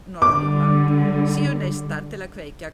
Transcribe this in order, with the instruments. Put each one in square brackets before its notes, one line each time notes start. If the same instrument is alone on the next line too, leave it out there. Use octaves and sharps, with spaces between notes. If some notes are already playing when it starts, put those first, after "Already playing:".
[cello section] D3 G3 [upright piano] D6